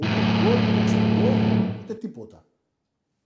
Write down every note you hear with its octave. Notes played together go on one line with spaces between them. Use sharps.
F#2 A2